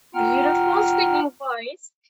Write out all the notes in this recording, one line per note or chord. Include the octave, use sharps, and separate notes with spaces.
F4 F#5 G5 A#5 F6